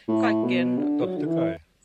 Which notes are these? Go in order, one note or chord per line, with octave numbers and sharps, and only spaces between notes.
A2
B2
D3
F#3
D3
E3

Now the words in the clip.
kaikkien... Totta kai.